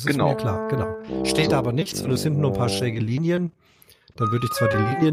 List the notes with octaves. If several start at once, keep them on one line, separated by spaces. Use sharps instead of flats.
A3
C2
G1
G2
D#6
C#5
G4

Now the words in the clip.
ist genau. mir klar. Genau. Steht so. da aber nichts und es sind nur ein paar schräge Linien. Dann würde ich zwar die Linie